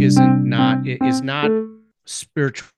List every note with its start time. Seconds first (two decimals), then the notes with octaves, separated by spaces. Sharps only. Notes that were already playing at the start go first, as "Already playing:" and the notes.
Already playing: C3 G3 D4
0.16 C4
0.58 C4
1.01 C4
1.43 A3